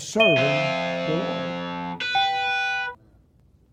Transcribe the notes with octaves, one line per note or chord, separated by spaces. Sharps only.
E5 D#7 G7
F2 C4
B4
G5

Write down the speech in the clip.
serving the Lord.